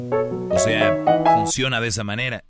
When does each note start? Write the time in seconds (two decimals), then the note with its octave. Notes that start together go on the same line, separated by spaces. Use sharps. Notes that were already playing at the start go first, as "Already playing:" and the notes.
Already playing: B2
0.12 A4 C#5
0.31 F#3
0.51 D#5
0.56 C#5 E5
0.68 D#3
0.81 C#5 E5
1.07 E3 D#5 F#5
1.25 E5 G#5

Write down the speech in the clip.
o sea, funciona de esa manera.